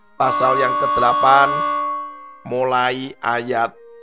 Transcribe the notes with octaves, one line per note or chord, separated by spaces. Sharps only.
D4 C#6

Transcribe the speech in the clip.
pasal yang ke-8 mulai ayat